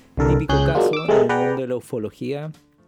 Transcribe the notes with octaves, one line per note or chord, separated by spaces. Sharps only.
C2 D3 A4 A#4
C#2 C#4 G#4 F#6 G6
F#3 G#3 A#3 D4 F4
D6 E6
G#3 A3 G4 A4 A#4
G#4 B4 D5 F#5 G5 A#5